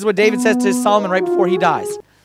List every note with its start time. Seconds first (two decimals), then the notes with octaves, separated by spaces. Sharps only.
0.22 B3
0.89 D#4
1.16 F#4
1.23 F4
1.47 F#4
1.57 G#4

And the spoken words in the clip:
is what David says to Solomon right before he dies.